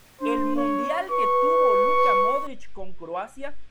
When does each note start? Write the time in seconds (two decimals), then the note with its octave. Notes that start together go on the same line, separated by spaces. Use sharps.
0.21 D4 C5
0.56 C#5
1.10 B4 C#6